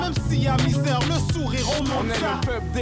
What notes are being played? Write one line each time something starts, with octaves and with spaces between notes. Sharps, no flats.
B2 D3